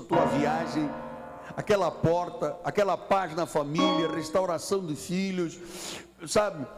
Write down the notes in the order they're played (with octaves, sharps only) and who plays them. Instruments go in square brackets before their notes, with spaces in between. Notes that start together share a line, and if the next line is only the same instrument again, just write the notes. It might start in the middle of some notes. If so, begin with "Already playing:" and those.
[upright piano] F#1 D#2 B3 C#5 F5 A#5
[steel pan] C#4 D#4 C#6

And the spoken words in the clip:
a tua viagem, aquela porta, aquela paz na família, restauração de filhos, sabe?